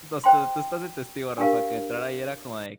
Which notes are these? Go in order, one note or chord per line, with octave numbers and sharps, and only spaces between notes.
C5 G5 C6
D4 G4 A#4 F5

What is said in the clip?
tú- estás de testigo, Rafa, que entrar ahí era como de